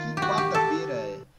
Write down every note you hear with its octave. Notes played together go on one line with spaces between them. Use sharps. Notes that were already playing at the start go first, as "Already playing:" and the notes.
Already playing: D#3 F4
G4
F#4
G4
A4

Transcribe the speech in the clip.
quarta-feira